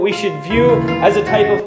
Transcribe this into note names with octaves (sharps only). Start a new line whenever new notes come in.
F4
D#2 C#3 E3 E4
F4
F4
F#2 C#3 F#4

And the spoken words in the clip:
we should view as a type of